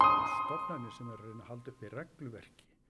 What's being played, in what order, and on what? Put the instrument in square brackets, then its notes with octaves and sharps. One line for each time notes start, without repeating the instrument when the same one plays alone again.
[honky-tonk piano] C6 D#6